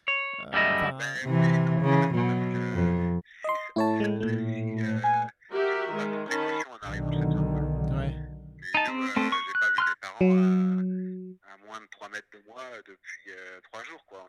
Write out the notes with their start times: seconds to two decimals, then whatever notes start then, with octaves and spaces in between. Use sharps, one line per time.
0.08 C#5
0.53 F#2 G3 A3 E4 D#5
1.24 C3 E3
1.81 C#3 E3
2.14 B2 F#3
2.73 F2
3.44 D#5 C6
3.76 A2 E4 C#5 A5
4.00 G#3
4.20 A#2 A3
5.04 G#5
5.54 F#4 G4 A#4 E5
5.94 D#3 G#3
6.30 D#3 C#4 A5 B5
6.85 B1 D3 D#3
8.75 D#4 A5
8.88 C4
9.16 A3 C4
9.32 C#6
9.55 F#6
9.78 C6 F6 F#6
10.21 F#3